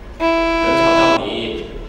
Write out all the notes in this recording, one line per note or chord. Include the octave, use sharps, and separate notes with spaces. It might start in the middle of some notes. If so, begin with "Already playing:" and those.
E4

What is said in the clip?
能找到你，